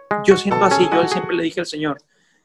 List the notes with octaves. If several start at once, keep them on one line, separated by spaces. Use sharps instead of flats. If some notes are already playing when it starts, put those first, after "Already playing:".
Already playing: C#5
G#3
F#4
B2 A4 A5
C#4 G#4 G#5
G#5
G#3 F#4 F#5
G#4